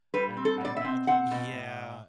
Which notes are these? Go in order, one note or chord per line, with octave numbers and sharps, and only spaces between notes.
G3 B4
C4
A4
B2 D5
E5
C4
C4 F#5
B2